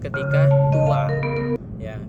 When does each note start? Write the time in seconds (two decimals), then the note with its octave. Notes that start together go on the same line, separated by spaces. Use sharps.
0.14 C#3
0.31 C#5
0.51 A5
0.72 D#5
0.87 F5
1.09 A#4
1.23 B3
1.36 A#4